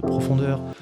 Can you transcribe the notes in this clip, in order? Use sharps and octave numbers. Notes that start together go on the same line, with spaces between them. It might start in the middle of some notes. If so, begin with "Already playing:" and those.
F2 C3 F3 C4 G4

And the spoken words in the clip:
profondeur